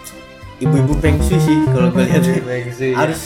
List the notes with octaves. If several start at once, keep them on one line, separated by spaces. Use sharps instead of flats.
D#3
C3
F#1
F2
C#2
D#3
D#4
C3
F3
F#3
F3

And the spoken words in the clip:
ibu-ibu peng shui sih kalau gue lihat sih, harus ya.